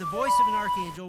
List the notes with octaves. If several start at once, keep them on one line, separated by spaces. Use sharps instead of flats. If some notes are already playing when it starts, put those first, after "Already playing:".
D6
D5
B5